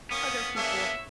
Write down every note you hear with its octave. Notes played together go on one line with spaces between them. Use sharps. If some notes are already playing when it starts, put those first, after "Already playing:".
A#3 B3 C#4 D#6
A#3 D4 G#4 C#5 E5